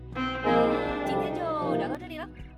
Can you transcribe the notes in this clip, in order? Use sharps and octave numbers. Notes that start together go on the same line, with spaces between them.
C4
F3 A#3 C4 D#4 G#4
D4
F2 C3 G3
D#4
C3 F3 A#3